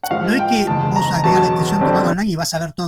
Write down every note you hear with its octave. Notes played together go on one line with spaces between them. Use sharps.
F#5
G#2 F3 G#3 F5
G5
F#1 E2 C#3 E3 G#3 A5
A#5
E1 E2 B2 F#3 B3 A5
G1 F2 D3 G3 C4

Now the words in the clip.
no es que vos agregás la extensión tu manga online y vas a ver todo